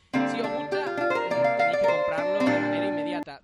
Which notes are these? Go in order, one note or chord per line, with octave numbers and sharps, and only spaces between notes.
D3 G3 A#3 C4
D4
G4
F4
D4
F4
C5
A#4
C3 A#3 D5
F5
F5
D5
A#4
C5
D4
C4
A#2 G3 A#3 D4